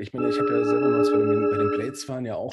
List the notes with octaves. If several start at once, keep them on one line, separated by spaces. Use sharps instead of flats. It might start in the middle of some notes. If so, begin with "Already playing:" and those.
D4 G#4 E6